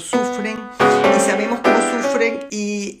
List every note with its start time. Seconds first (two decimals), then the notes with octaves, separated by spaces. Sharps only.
0.13 B3
0.80 G#2 C#3 G#3 B3 F#4 D#6
1.04 G3 A3 C4 C#4
1.64 G#3 B3 D4 E4 G4
2.04 C#4